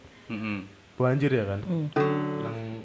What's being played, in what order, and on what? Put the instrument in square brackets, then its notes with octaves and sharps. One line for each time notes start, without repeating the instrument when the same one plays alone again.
[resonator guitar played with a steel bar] D3 F#3 [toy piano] C#4 A4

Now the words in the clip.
Heeh. Banjir ya kan. Hmm. Nang